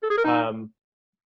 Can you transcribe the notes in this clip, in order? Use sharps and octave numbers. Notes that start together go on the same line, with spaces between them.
A4
G#4
A#4
D#4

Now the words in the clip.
um,